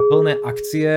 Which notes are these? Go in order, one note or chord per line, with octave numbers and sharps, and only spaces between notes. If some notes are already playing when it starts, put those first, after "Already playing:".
Already playing: G#4